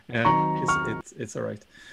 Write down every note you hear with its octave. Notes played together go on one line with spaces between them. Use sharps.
D#3 F#3 C4 D#4 A#5 C#6
C#6 F6